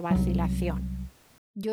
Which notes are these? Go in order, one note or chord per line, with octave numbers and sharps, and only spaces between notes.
C2 F#3